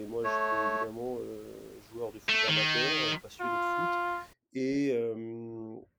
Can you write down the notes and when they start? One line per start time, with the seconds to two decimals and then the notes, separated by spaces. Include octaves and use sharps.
0.24 A3 C#5
2.29 A3
2.48 D#3
3.41 F4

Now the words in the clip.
Et moi, j'étais évidemment euh, joueur de foot amateur, euh, passionné de foot, et euh,